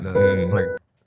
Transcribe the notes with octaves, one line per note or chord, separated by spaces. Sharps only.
B4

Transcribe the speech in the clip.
the- Mm. like